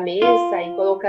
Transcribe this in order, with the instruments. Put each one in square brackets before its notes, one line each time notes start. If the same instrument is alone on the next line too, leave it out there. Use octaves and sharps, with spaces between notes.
[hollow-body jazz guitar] F4